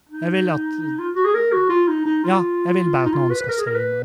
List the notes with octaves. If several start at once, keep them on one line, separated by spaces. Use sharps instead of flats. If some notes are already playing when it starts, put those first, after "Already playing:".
D#4
F4
F#4
G#4
A#4
F#4
F4
D#4
D#4
F4
D#4
F4
B4
B4
A#4
G#4
A#4
B4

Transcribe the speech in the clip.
Jeg vil at Ja, jeg vil bare at noen skal si noe.